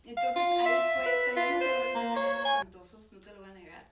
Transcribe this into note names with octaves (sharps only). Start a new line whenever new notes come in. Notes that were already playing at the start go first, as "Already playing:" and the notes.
F5
F4
E5
B4
F4
C5
A#3
C#5
G#5